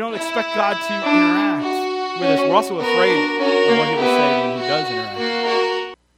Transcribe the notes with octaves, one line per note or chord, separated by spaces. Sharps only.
E4
D4
F#4
C#4
B3 F#4 A#4
D4
C#4 F#4 A#4
A#3
B3 E4 G4
F#4
F#4
A#3 F#4
F#4 A#4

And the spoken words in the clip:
don't expect God to interact with us. We're also afraid of what He will say when He does interact with us